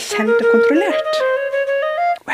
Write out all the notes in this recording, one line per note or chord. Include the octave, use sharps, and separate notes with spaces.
G#4
A#4
A#4
C#5
D#5
D#5
C5
C#5
C#5
C#5
D#5
F5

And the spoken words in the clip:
kjent og kontrollert. Og